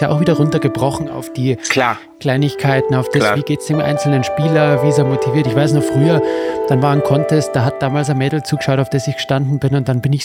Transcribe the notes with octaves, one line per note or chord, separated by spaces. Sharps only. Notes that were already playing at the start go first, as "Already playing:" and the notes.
Already playing: D5
D4
E4
G4
A4
B4
D5
G5
D5
B4
D5
B4
A4
G4
A4
E4
G4
A4
B4
A4
G4
D5
E5
G5
E5